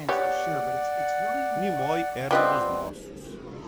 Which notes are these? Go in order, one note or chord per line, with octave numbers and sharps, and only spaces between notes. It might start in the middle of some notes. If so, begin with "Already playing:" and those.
B3 G4 C#5 D5 F#5
G3 B3 C4 F4 B4 D#5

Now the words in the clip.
Nimoy era um dos nossos.